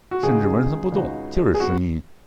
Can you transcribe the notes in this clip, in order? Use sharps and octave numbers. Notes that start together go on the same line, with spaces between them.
F#4
C#2 C#3 G#3 D#4 F#4 G#4
C#2 C#3 G#3 D#4 F#4
G#4
F#3 B3 F#4